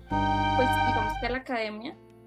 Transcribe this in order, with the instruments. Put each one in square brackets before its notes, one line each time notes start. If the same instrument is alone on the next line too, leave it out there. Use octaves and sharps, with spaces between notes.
[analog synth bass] G1 [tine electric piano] G2 [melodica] D#4 [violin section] G5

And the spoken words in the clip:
pues digamos que a la academia,